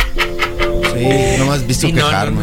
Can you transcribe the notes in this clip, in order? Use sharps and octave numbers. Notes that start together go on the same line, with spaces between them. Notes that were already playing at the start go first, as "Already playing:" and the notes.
F4 A4 D5
F4 A4 D5
G4 D5 G5